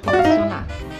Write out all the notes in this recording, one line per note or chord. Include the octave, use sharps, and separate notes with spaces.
D5
F#4
F5
D#4
E4